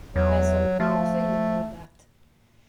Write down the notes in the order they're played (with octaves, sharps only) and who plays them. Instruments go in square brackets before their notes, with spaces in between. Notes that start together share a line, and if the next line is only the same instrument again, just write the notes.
[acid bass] E2 [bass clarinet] F#3
[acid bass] F3 [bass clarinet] A3